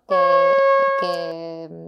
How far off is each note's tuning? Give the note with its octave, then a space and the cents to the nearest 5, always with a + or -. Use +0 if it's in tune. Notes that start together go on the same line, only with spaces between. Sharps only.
C#5 -25